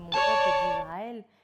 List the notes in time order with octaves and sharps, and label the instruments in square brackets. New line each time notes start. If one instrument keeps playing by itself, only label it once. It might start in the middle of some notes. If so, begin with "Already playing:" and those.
[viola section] C#5 D5 [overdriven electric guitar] A5